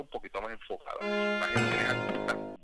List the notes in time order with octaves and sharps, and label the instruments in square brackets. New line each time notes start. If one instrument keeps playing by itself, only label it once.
[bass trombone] G#3 [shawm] F4
[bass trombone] G#1 [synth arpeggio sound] A#2 F#5 D#7